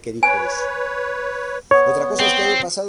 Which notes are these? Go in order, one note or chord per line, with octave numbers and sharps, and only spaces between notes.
B4 C#5 G#5
B3 C#5
C4